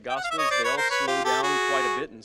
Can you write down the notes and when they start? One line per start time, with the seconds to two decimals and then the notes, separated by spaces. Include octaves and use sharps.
0.09 G5
0.16 F#5
0.24 F5
0.31 E5
0.38 C#5 D#5
0.50 C5 D5
0.64 B4 C#5
0.77 A#4 C5
0.90 B4 C#5
1.07 F4 G4
1.25 G4 A4
1.43 F#4 G#4